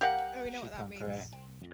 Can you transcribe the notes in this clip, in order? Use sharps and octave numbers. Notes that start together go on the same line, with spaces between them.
G4 A#4 F5 F#5